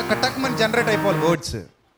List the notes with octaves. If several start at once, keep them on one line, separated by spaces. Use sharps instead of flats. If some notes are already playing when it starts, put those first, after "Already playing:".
Already playing: C2 F4
A#2
G1
F2 D#3
A#1
G#2 D#3
G#1 D#4
G#2 D#3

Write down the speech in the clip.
కట్టాక మన జనరేట్ అయిపోవాలి వర్డ్స్